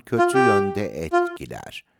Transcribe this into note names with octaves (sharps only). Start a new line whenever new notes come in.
F4
G4
F4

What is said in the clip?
kötü yönde etkiler.